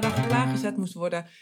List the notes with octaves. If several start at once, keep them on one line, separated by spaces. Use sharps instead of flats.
D3
F#2
C3
A#3
C3